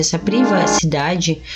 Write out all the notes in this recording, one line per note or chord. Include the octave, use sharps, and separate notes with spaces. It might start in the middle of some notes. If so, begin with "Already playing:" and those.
D#3 G#3 D4 F4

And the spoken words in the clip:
essa privacidade